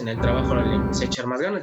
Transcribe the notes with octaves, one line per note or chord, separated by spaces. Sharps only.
F1 C#2 B2 G3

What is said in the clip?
En el trabajo le empecé a echar más ganas.